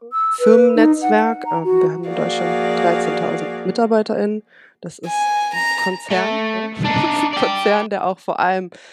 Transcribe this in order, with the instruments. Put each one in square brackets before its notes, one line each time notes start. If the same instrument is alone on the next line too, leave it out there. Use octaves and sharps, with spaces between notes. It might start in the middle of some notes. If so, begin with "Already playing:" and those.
[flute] E6
B4
D#4
F#5
A#5
F#4
[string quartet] F3 A#3 F#4 G#4 D5 F5
[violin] G#5
A#5
[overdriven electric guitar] A3
D4 D#4
D5 G5